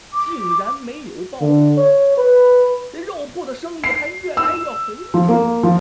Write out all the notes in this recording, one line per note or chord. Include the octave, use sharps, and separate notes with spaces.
D6
D3
C#5
B4
C7
E6
F3
A#3
F3